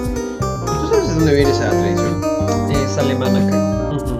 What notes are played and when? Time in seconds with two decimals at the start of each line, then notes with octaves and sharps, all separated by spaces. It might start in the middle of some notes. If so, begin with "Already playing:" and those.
Already playing: B3
0.16 A#4
0.42 G4
0.67 G#4
0.93 E4
1.19 A4
1.45 F4
1.71 F3
1.97 D4
2.23 D#4
2.48 A#3
2.74 D4
3.00 B3
3.25 G3
3.52 D#4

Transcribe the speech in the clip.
¿Tú sabes de dónde viene esa tradición? Es alemana, creo.